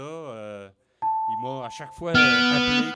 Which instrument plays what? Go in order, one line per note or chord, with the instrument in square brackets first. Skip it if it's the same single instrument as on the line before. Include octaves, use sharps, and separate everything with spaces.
[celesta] A5
[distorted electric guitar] B3 [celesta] F6 D7